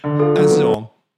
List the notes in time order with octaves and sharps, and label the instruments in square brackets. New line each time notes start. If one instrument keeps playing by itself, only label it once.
[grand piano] D3
[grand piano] F4 [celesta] A4
[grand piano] F#3 [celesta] A4
[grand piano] B3 [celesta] A4